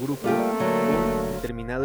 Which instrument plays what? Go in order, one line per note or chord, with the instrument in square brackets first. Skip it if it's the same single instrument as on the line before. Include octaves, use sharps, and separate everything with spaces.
[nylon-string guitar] G3 F4 G4 [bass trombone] A3 [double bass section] A#3
[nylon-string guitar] D3 F#3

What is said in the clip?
grupo con determinado